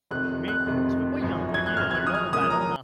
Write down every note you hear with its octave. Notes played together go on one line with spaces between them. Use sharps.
F1 F2 C3 D#3 F#6
F#6
F1 F2 C3 D#3
G#1 F#2 F3
G#6
F#6
G#1 F#2 F3 F6
G#6
F#6
D#6
F6
C#2 C#3 F3 A#3 C#4 D#6
A#5